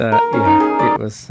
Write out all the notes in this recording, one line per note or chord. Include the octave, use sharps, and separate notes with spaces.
A#4
C#4
D#4
G#4
D5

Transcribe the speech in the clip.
Uh, yeah, it was.